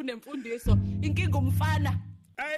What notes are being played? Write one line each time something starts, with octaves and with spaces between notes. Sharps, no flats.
E2 G2